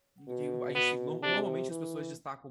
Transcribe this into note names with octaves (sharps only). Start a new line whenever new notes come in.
B2
B2 B3
C3 D4
E3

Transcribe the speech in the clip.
que a gente normalmente as pessoas destacam